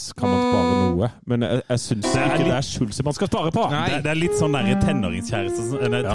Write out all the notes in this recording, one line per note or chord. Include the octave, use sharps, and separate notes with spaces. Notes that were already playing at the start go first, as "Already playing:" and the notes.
B3
G#2 C4 E4 F#4
G#4
G3
A#3
F4
G#4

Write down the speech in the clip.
kan man spare noe. Men jeg, jeg syns Det er ikke litt- det er Schulze man skal spare på! Nei. Det, det er litt sånn derre som- Ja.